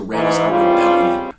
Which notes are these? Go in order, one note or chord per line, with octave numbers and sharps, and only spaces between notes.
G#2 E3
C#3 G3 C4 F4